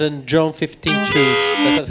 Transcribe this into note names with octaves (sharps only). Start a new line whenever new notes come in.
G#3 G4
G#4 B4 F5
D4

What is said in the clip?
in John 15 2 that says,